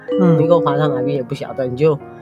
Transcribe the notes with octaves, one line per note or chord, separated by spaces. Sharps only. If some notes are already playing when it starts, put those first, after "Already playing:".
D4 B4